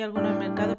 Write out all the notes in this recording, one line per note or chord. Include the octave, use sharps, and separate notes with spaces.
A2 G3 D4
A2 G3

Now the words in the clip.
algunos en el mercado,